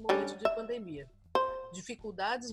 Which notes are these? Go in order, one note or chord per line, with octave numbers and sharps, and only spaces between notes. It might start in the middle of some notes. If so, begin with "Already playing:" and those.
D3 G3 C#4
E5
C5